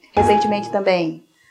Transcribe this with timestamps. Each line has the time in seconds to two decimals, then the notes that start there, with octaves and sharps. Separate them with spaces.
0.17 G#5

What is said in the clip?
Recentemente também,